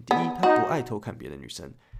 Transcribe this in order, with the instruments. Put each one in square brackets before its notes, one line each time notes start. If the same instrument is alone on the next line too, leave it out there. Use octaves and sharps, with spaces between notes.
[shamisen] B3
[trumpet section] D#4 [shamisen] F#4